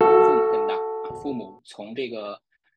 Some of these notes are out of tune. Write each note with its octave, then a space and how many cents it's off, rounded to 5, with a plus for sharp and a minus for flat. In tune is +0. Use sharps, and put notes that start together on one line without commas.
F#4 +0 A4 +0 F5 -40